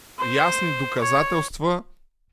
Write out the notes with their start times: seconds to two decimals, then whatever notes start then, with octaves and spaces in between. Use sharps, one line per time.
0.18 C5
1.00 C#5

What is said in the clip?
ясни доказателства